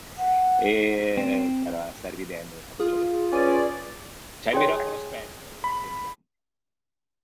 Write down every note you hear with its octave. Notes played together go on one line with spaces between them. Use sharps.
F#5
C4
F4 G#4
C#4 G#4 B4 D5 G#5
G#4 C#5 G5 C6
B5